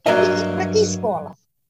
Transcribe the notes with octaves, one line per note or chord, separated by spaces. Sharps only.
G2 F3 F#3 A#3 D#5 E5